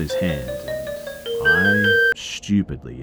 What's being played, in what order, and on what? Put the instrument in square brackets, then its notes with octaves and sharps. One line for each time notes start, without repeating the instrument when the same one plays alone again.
[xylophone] C5
C#5
D5
D#5
D5
C#5
A#4
[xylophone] A4 [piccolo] G6
[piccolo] G#6
[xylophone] B4 [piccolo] G6
[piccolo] G#6
[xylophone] A#4 [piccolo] G6